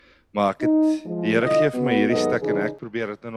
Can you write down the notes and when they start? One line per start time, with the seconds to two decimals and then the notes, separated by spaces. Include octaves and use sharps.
0.61 D#4
1.06 F3 G#3
1.41 D3 E4 F4 D#5
1.75 B3 F#4
2.10 D#2 G#2 F#3 B3 A4 D#5
2.42 C#3 E3 D4 D#4 G#4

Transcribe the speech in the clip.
Maar ek het die Here gee vir my hierdie stuk en ek probeer dit nou